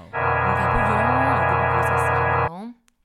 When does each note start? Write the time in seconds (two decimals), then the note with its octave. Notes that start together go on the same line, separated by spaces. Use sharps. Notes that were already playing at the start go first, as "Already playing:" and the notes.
0.13 F2 B2 D3 A#4 E5 G#5